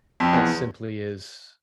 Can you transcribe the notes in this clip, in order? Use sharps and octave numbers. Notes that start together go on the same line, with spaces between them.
F2
E2